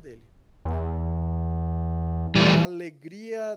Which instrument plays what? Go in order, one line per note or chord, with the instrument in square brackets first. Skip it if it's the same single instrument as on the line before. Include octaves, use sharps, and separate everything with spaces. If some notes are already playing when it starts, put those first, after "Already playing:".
[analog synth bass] E2
[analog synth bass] A#2 [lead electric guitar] E3 F3 [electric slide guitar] G3 A3